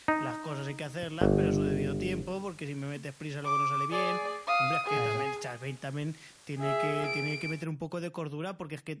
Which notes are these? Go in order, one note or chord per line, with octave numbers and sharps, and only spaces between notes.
D#4
G1
D6
G#4 D5
F5 D#6
G#4
G#4 E5
D7